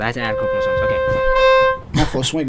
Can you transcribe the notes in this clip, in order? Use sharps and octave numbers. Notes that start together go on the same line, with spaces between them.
C5
C5